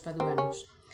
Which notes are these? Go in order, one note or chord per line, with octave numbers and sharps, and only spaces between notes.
C4 G4 A#4
C#4